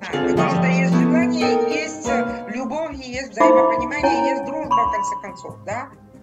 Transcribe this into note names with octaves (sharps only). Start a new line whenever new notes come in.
D3 C4 F4 G#4 A4
F3 G3 A3 G4 C#5 D#5
A3 B3 E4
A4 A#4 D#5 G5
D#4
A#3 B4 C#5 F5
D#4 E4 C5 E5 B5 D6
C#4 E4 C#5 G#5
B5 C#6